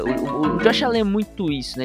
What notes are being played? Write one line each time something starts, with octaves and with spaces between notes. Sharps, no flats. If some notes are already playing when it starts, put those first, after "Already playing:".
B3 C#4 D4 D#5 E5
C#5 B5 C#6
E3 G3 G#3 A#4 B5 C6
A3 D#4 F4 A#4 C#5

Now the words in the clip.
O, o, o Josh Allen é muito isso, né?